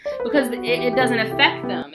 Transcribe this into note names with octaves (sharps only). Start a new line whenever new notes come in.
D5
C5
B4
A4
B3 G4
F#4
E3
G4
G4
C3 A4
E4 G4
B3 G4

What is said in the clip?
because it, it doesn't affect them.